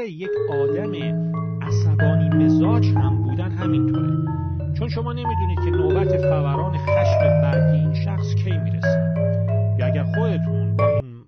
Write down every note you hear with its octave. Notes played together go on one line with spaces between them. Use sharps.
G#4
A2 A4
G#4
E3 D4
D4
E3
A2
G#2
E3
E3 D#4
G#2
E2
E2
C3 D#4
D#3 E4
F2
D3
D3
F2
F#2 F4
F#4
D3 G4
C#5
D3 C#5
F#2
G2 D5
F5
E5
D#5
D#3 D5
D#3 C5
G2
G#2
E3
E3 C#5
G#2 D5
G#2 E5
E3 D#5
E3
G#2
A2 D5